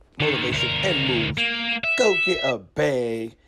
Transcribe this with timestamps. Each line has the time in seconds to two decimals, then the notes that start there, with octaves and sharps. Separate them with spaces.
0.20 D3 D#3
0.52 D2 A#4
1.37 A#3
1.84 E5